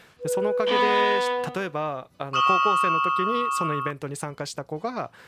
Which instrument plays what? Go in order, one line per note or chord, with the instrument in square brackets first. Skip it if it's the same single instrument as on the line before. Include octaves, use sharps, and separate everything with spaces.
[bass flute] B4
[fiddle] B3
[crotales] C#6 D#6 F6 E7 G7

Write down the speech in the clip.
でそのおかげで例えばあの高校生の時にそのイベントに参加した子が